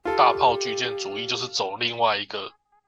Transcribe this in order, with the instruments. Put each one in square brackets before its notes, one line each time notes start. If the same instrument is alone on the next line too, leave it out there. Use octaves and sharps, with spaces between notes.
[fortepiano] F4 A4 [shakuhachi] G4